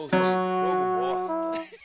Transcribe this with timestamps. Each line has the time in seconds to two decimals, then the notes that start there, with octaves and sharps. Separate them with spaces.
0.13 F#3 F#4
1.28 E4